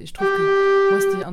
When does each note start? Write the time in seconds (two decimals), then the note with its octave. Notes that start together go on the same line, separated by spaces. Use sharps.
0.19 G4